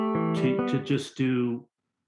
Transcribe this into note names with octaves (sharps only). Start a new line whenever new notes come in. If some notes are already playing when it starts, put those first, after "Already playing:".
Already playing: A3 G4
E3
G3
B3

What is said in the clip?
to to just do